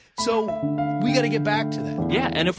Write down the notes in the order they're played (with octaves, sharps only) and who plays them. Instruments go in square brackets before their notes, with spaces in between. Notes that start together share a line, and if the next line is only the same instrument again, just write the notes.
[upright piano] A3 [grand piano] B5
[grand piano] E5
[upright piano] D3
[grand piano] F5
[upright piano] D3 [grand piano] G5
[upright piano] A3
E2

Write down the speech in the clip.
So we got to get back to that. Yeah, and if